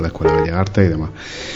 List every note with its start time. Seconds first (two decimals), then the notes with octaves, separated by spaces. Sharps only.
0.25 G#4 A#4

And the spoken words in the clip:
la Escuela de Bellas Artes y demás.